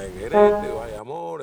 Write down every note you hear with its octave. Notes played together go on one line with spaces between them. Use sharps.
G#3